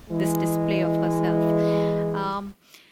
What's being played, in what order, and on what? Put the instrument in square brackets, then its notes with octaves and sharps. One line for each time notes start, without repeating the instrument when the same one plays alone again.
[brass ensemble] E3 G#3